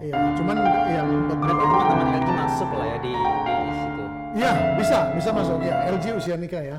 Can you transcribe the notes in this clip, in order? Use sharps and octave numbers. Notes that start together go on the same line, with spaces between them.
D2 D3 F5
F5
G5
F5
D2 D3
D6
C6
A#5
G5
D2 C3 E3 G5
A#5
A5
D2 D3
A#5
G5
F5
D2 D3
F2 D3 F5
E5
E5
D2 C3 E3
E5
F5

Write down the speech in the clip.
Iya, cuman yang 45 Berarti teman-teman LG masuk lah ya di di situ. Iya, bisa, bisa masuk. Ya, LG usia nikah ya.